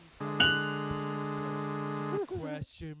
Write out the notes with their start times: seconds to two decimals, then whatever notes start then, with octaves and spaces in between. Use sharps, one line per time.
0.20 D3 G#3
0.40 F#6 F7 F#7